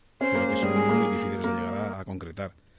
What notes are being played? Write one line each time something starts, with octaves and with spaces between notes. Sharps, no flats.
C#4 C5
A#3
G#3
G3 G#4
G#3
A#3
A#3